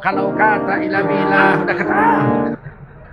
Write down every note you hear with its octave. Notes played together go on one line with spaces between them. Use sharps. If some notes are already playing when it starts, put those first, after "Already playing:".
C3 D#3 A#3 D4
D#4
D4
D#4
D#3 G3 D4 G4
G4
F4
F4
D#2 D3 G#3 D#4
D4
D4
A#3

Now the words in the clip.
kalau kata ila billah udah ketangkep.